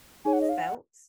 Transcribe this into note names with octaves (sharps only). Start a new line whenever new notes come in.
D#4 G#4 C#5 G#5
F#5
D#5
F5
F#5